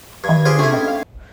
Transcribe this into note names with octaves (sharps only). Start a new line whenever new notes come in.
G2 G#6
F4 G4 G#4 C5
A3 D4 E4
C#4 D4 D#5
F5